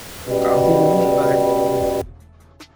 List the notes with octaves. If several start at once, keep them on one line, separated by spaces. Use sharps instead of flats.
C#2 B2 G3